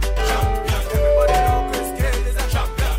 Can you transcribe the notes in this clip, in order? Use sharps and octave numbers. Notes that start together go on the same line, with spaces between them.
E3 A3 G4 G#4
A4 D5
C#3 F#4 B4 C5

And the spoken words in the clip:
champion. Everybody know Chris Gayle is a champion.